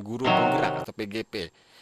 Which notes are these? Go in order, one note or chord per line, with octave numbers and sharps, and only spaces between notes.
C3 D#3 F#3